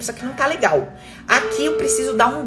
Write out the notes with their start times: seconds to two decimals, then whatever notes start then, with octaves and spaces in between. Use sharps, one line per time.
0.19 B2
1.32 A3 A#3 A4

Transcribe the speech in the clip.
isso aqui não tá legal. Aqui eu preciso dar um